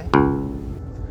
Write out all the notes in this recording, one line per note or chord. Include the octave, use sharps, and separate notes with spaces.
C#2